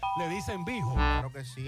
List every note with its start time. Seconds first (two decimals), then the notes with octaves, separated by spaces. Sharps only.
0.03 G5 B5
0.96 B1 D3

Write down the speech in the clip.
Le dicen Vijo. Claro que sí.